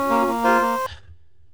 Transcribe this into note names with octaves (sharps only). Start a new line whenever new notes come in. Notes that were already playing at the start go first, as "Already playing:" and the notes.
Already playing: C#4
A#3
A#3
F4 C5
A#3